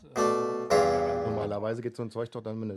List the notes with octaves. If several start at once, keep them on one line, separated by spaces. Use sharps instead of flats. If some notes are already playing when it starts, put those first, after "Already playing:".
B2 A3 D5
E2 G2 E3 F4 E5 A#5